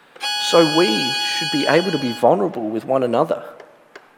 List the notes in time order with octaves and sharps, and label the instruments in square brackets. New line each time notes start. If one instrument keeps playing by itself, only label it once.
[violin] G#5 F#6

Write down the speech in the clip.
so we should be able to be vulnerable with one another